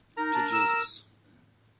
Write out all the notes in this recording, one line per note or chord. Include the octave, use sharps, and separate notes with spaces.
D#4 A#4 A#5
D4
E6